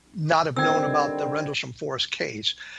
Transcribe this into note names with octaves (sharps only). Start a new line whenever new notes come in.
D3 D#3 G3 C4 G5 E6 G#6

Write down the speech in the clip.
not have known about the Rendlesham Forest case.